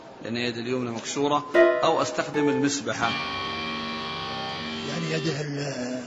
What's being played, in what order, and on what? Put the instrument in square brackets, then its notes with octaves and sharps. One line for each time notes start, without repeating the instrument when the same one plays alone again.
[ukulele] F4 B4 D#5 E5
A4
[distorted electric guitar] G4 C#5